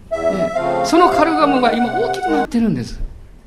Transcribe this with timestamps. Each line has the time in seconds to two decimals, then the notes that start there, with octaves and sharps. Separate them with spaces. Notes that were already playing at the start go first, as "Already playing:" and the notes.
0.12 E2 E5
0.54 C#3 F3 A3 C4 F5
0.97 C3 F#5
1.11 F5
1.25 F#5
1.40 D#3 G#3
1.83 C3
2.26 D#3 G#3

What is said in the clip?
でそのカルガモが今大きくなってるんです。